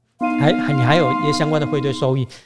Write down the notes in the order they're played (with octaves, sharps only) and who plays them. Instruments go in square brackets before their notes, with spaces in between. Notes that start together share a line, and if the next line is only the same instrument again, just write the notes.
[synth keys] B3 D#4 D#7 [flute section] F5 [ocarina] C6